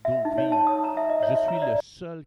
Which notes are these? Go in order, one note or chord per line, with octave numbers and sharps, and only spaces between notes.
E5
D#4
C#5
A5
D#6
A#5
E5
D#5
C#5
E5
A#5
D5